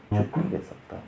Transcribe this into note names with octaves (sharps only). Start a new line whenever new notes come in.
G#2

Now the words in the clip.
चुप नहीं रह सकता.